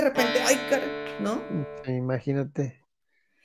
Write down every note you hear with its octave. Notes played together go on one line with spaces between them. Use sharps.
D3 A3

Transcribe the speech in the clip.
repente, ay, cara, ¿no? imagínate.